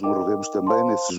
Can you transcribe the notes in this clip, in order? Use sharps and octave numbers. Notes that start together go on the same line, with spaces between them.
D#4 A#4 D#5 G5 D6
C5 F5 A5 C6